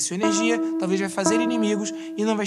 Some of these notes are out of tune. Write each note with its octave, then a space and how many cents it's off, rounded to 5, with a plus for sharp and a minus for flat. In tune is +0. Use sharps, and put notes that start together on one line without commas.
E4 -25
E4 -30